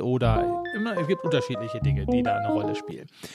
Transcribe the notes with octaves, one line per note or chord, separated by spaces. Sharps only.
A1
F4
A6
C5
B4
D#5
C#2
B3
F5
D#4
G#4